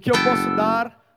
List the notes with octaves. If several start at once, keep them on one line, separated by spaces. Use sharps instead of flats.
F#1 B3 A4 G5 E6